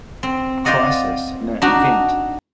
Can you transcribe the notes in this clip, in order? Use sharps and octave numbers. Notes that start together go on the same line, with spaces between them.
C4
F4 C5 D5 D#5 F#5
D4 D#4 F#4